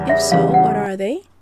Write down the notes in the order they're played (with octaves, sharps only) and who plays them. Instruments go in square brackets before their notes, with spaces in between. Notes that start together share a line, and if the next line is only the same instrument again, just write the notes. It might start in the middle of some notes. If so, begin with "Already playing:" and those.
Already playing: [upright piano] E2 C#3 E3 G3
[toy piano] E5
[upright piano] E2 C#3 E3 G3 [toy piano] F5
[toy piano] F#5